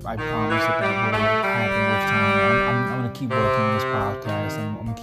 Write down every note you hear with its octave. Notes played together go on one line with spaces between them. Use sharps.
D#3
E3
G3
A3
G3
C3
D#3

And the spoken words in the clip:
I promise that that will happen with time. I'm, I'm, I'm going to keep working on this podcast and I'm going to